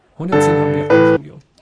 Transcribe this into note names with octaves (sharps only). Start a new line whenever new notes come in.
G2 D3 A4
A2 E3 B4